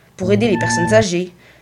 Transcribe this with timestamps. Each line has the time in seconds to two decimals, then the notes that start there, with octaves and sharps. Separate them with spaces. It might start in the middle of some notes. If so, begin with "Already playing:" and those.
0.23 A2
0.44 A#2
0.53 A5
0.64 A#2
0.85 A2